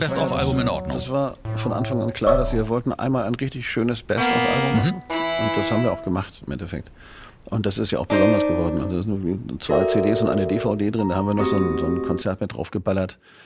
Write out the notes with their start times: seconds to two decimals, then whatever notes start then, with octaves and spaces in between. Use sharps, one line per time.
0.09 F#3
1.45 A2
2.27 D1 C#5 D5 E5
4.18 A#3 B3
5.10 E3 E4
8.10 D4 D#4 C5
9.69 F#4 A4 A#4 D5 E5 G5
10.99 A#5
11.37 A3 C4 F#4 G4 D#6 A#6